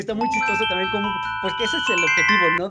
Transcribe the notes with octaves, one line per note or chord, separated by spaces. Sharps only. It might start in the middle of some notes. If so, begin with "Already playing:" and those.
A5
D7
E6 G6
E7
A5 G7
E6 G6
B5
F#6
B5 F#7
G7
F#6
F#7
C6 E7
D7
G6 C7
B6
C6 A6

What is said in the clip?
está muy chistoso también como, pues que ese es el objetivo, ¿no?